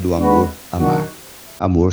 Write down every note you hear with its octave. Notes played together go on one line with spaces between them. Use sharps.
G#3 D4 F#4 B4
D#3 F#3 D4 F#4